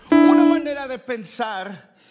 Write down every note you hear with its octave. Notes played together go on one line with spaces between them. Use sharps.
D4 E4